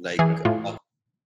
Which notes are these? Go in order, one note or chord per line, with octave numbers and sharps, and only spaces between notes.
E3 G#4
A2 F4